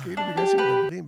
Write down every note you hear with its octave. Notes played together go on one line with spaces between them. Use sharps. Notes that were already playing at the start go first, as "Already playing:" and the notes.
D4
G4
G4 B4